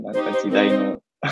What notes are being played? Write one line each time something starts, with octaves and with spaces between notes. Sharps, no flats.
D#4 G4 C5
C5
C4 D#4 A#4
C5